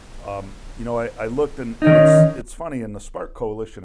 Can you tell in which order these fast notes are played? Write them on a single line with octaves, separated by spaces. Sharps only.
D#4 D#3 C#4